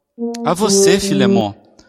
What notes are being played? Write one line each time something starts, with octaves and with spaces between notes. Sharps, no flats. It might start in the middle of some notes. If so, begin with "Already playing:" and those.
A#3
G3
G3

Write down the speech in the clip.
a você, Filemão,